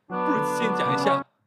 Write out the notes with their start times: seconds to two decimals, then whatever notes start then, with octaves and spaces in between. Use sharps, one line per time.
0.10 F#3 B3 D4
0.36 D3
0.61 F#3
0.86 C#3
1.03 C#4